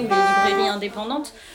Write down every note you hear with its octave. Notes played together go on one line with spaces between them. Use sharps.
G4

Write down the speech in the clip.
ou les librairies indépendantes.